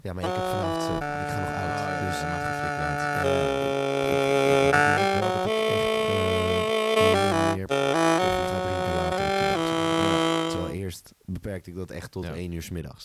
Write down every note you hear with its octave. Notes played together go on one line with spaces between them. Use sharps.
E3
F#3
E3
D3
C#3
D3
G3
F#3
A3
A3
G3
E3
C#3
E3
F#3
F#3
G3
E3